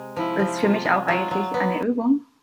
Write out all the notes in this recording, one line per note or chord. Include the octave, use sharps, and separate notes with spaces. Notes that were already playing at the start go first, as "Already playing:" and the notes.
Already playing: C3 G#3
F3 E4
F3
C3 F4
G#3
F#3 F4
F#3
B3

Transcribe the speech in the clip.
Das ist für mich auch eigentlich eine Übung,